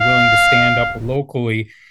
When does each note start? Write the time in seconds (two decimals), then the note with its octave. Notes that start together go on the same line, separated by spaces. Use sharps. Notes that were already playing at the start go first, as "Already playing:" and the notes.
Already playing: F5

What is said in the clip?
willing to stand up locally.